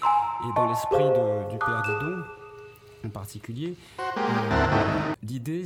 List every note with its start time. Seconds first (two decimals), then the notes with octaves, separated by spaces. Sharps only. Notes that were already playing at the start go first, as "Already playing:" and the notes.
0.02 G#5 A#5 C6 E6
0.56 D#5 A5 C#6
0.91 G4 G#4 C5 F5
1.61 A5 D6 D#6 F#6
1.84 G#4 E7
3.99 F#4 C5
4.16 G#3 A#3 G4
4.51 D2 C4 E4 A#4 F#5 A5
4.72 G#2 C#3 A3 D#4 E4 G4
4.88 D#3